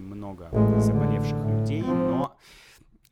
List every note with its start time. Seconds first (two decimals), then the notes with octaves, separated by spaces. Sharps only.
0.52 A1 G#3
0.92 D3
1.40 A2
1.83 F3 C4